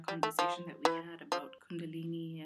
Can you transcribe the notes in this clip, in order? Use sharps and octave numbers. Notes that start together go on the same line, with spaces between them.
G3
A3
F3
E3
F3